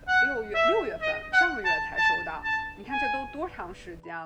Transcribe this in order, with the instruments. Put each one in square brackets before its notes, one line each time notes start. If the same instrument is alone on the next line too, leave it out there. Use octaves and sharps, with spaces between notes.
[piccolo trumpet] F#5
E5
D#5
F#5
A5
A5
A5
G#5